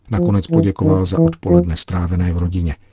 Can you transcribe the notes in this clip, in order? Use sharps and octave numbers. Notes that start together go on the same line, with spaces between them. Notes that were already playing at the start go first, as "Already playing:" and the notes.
F3
E3
D#3
E3
F3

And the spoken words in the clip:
Nakonec poděkoval za odpoledne strávené v rodině